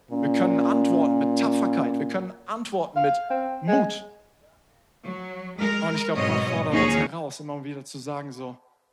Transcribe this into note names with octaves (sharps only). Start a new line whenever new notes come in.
A#2 C#4
F5
C4
G#3
F#3
G#3 A#4
G#2 B2 F#3 C4 C#5 D#5
D#2 F3 C#4 D#4 G#4 C#5